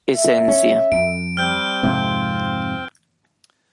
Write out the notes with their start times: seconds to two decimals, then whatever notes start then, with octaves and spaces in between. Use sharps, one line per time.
0.14 E5
0.48 C#4
0.92 F2 D7
1.37 G3 C4 F6 G6
1.83 F2 G#2 C3 F4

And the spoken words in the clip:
esencia.